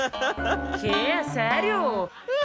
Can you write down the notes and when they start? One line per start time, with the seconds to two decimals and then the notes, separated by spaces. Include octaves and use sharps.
0.13 G#3 A#3
0.37 D2 C#4 F5 F#6
0.89 A3 D4 G4
1.28 D3
1.51 A3 C#4 F#5 B5